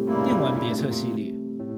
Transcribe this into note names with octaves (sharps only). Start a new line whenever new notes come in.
A#2 C#3 G3 A#3 E4
G2
A#2
G2
A#2
G2
A#2
A#2